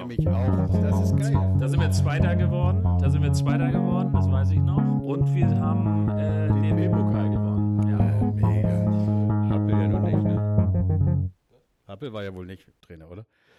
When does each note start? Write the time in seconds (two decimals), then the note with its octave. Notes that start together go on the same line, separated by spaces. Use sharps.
0.18 D#3
0.26 F#2 F3
0.47 F#2
0.53 G#3
0.58 D#3 F#3
0.68 F#2
0.74 F3 G#3
0.91 F#2
1.12 C#3
1.34 F#2
1.54 C#3
1.77 F#2
1.97 C#3
2.19 F#2 F3 G#3
2.40 C#3
2.62 F#2
2.84 F2
3.05 C#3
3.27 C#3
3.48 C#3 A#3
3.62 B3
3.70 C#3 F#3 A#3
3.91 C#3
4.13 F#2
4.34 F#2
4.56 C#3
4.77 C#3 G#3 B3
4.99 C#3
5.20 C#3
5.42 G#2 F#3 A#3
5.63 G#2
5.85 G#2
6.07 G#2
6.28 G#2
6.49 G#2
6.70 G#2 F3 G#3
6.92 G#2
7.13 G#2
7.35 G#2
7.57 G#2
7.78 G#2
7.99 G#2 F#3 A#3
8.21 G#2 G#3 B3
8.42 G#2 F3
8.64 G#2 F3 G#3
8.86 G#2
9.07 G#2
9.29 G#2
9.50 G#2
9.72 G#2
9.93 G#2 F#3
10.03 F3
10.13 G#2 D#3 F#3
10.25 F3 G#3
10.36 G#2
10.57 F#2 F3 G#3
10.74 F3
10.79 F#2
10.89 D#3
11.00 C#3
11.07 F3